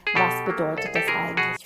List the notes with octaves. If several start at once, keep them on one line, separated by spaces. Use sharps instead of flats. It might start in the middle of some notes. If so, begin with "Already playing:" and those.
G#4
B2 G4 A4
F#3 A#3
C2 A4
G#4
G4 A4
C3 E3 G#4 A#4
B2 F#4 G#4